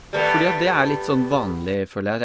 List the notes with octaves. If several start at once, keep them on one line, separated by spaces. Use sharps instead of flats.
G3 A3 B3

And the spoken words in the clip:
Fordi at det er litt sånn vanlig, føler jeg.